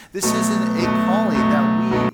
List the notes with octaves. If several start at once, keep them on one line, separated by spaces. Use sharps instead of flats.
B2 F#3 A3
B2 F#3 A3
B2 F#3 A3
B2 F#3 A3